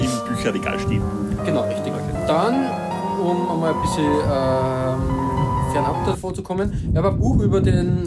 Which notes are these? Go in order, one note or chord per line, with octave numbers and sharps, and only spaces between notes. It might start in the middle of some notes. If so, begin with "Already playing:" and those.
Already playing: A#3 D5
G3
G3
G#2
G2 D#5
D3
F3 E5
F5
F3 G#5
G#5
G3 A#5
B3 A#5
F2 B5
A#5
F2
C3 A#5
F3
B5
C3 A#5
B5
C3 A#5
A5
F3 G#5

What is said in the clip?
im Bücherregal stehen Buch. Genau, richtig. Okay. Dann, um einmal ein bisschen ähm, fernab davor zu kommen, ich habe ein Buch über den,